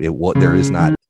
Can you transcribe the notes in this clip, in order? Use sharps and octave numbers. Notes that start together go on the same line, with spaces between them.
C#3
D#3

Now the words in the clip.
it what there is not